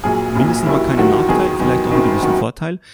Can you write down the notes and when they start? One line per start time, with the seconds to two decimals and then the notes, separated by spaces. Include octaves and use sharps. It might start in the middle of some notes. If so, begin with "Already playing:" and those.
0.04 A#1 A#2 F#3 G#4
0.36 A#1 A#2 F#3
0.66 D#2 D#3 F#3 E4
0.98 D#2 D#3 F#3 F#4
1.28 E2 D#3 F#3 G#4
1.59 E2 D#3 F#3
1.90 F#1 F#2 D#3 F#3
2.22 D#3 F#3 F#4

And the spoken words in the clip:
mindestens mal keinen Nachteil, vielleicht auch einen gewissen Vorteil.